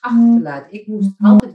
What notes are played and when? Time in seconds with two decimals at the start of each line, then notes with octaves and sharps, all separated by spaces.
0.10 A#3
0.99 G3
1.21 G#3